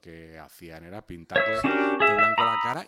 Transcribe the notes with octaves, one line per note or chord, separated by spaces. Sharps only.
C#5 E5 E6
C#4 D4 F#4 G4 A#4
G#4 E5
E5
A#5 B5 D#6 E6